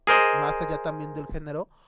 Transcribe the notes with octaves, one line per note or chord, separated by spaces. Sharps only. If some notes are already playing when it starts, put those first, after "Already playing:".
G#4 A#4 C5 D#5